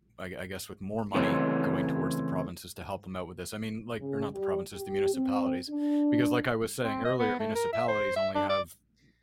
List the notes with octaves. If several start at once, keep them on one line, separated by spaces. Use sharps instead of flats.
C#3 E3 A3 C4 C#4
C#3
G3
G4
C4
D4
C4
D#5
B3
A3
A#4
E5
C5
E5
D4
D5